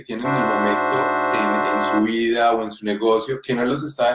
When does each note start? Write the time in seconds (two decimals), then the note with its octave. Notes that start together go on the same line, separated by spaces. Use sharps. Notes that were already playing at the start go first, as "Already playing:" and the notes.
0.24 G#2 D4 F#4 C5 E5